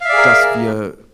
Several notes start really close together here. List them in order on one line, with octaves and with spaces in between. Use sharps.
F5 E5 D5 G#4 A#4